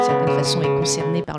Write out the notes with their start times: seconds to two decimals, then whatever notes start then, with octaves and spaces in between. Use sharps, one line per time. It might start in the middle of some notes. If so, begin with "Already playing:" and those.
Already playing: G#3 B3
0.09 C#3
0.27 C#3
0.45 C#3
0.64 C#3
0.82 C#3
1.00 C#3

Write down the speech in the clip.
certaine façon, est concernée par